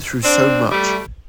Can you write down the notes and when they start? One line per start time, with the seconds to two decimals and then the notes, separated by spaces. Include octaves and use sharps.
0.24 C4 D4
0.72 G3 A3